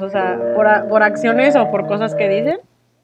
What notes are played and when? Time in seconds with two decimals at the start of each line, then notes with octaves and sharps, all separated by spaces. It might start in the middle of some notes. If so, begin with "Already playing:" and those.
Already playing: G3
0.14 A#2
0.21 A#4
0.34 A#2
0.41 D5
0.48 D#5
0.55 G3
0.67 D#5
0.75 A3 D5
0.97 D4
1.03 D#5
1.16 D#3
1.30 D5
1.37 A3
1.47 F#5
1.57 D#3 D#5
1.78 D#3
1.84 D#5
1.99 D#3
2.12 D5
2.20 D#3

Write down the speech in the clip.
O sea, ¿por, ¿por acciones o por cosas que dicen?